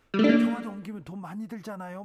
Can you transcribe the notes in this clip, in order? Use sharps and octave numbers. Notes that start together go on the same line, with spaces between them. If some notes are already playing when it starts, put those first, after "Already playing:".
G3
A3
D4
A#3